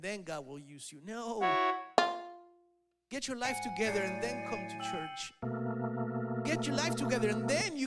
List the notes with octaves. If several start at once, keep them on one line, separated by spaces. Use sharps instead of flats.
E4 F#4 C#5 F#5
F4
G#2 F#5 G#5 C#7
A2 F#3 D5 G#5 G6 A6 C7
C7 D#7
G5 E6 F#7
B2 A3 A#3